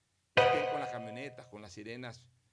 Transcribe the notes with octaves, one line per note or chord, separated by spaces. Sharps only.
B4 C5 D#5 F#5 B5